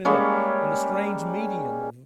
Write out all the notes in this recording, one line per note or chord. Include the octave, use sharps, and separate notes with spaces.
G3 G#3 A#3 C#4